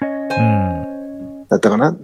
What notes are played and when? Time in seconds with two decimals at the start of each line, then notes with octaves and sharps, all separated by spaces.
0.02 C#4 C#5 D#5
0.30 C5 G#5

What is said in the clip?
うんだったかな。